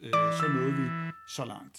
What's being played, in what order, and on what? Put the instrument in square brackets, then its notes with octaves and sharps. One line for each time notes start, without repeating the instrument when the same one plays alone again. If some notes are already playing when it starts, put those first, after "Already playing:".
[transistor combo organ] E3 [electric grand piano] D5 [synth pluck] D6
[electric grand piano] E6 A6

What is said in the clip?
Øh, så nåede vi så langt.